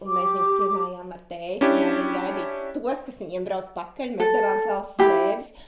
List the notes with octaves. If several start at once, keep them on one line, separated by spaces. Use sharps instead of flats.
G4 D6
C#4 D4 E4 G4
A4
E4 G4 B5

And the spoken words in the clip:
un mēs viņus cienījām ar tēju, kamēr viņi gaidīja tos, kas viņiem brauc pakaļ. Mēs devām savus drēbes.